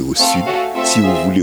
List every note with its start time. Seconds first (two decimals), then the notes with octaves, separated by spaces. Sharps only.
0.18 A3 C4 F4 A4 F5
0.46 A3 C#4 F#4 A4
0.75 A3 C4 F4 A4 E5
1.03 C4 F4 G#4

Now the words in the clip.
au sud si vous voulez